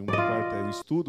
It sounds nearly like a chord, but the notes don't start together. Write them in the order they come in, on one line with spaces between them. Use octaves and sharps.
D5 D#5 F4